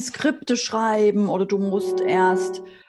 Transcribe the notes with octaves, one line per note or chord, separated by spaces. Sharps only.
A2 F#3 G3 F#4